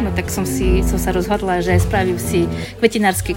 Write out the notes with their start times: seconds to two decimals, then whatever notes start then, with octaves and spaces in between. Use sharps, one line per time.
0.09 F2
0.25 D3
0.37 C#3
0.48 C3
0.61 E2 B2
1.68 F2 B2
1.95 A#2
2.22 E2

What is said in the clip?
no tak som si som sa rozhodla, že spravím si kvetinársky